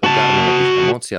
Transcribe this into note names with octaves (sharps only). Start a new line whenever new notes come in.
F#4 A5